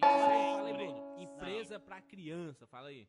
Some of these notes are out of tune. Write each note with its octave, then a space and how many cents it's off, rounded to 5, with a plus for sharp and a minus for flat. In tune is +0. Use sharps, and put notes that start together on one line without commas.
C#4 +15 E4 +0 A5 -35